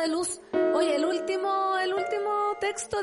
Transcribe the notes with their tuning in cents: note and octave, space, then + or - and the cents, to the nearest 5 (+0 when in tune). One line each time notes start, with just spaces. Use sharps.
D#4 +40 F#4 -35
D5 -20 F5 +0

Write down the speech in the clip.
de luz. Oye, el último el último texto